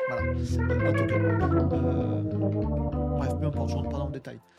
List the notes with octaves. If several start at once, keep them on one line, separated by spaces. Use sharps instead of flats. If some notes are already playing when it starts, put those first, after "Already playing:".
Already playing: C5
E2 B2
E2 B2
A#4
B4
G#2 E3 C5
C#5
G#2 E3 C5
B4
A#4
F2 C#3 E3 F#4
E4
B3
F2 C#3 E3 B3
G#2 D#3
G#2 D#3 G#3
G3
G#3
D2 D3 A3
A#3
D2 D3 B3
F2 D3
F2 D3 A#3
D#2 D3